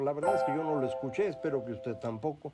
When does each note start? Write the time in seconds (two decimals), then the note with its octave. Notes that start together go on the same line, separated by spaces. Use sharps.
0.23 C5 E5 G5 A5 F6